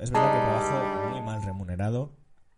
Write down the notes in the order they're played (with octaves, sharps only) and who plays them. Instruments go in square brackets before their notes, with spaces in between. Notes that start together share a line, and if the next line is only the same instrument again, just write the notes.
[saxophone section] G2 G3 [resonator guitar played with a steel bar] G#3 D#4 [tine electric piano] A5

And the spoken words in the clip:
Es verdad que trabajo muy mal remunerado,